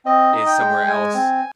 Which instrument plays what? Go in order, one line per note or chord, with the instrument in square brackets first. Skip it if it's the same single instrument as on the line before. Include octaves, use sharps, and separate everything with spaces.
[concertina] C4 D#5
D#4
G5
G#3
G#3 G#5
C4